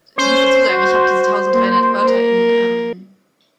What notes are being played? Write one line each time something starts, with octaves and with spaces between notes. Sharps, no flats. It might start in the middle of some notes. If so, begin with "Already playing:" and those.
C#4 C5
F#4
A#3
A#3 A#4